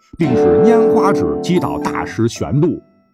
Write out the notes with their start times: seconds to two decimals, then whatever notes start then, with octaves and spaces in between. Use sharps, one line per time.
0.22 D3 F#3 A3 C4 D4 F4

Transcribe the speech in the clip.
并使拈花指击倒大师玄度，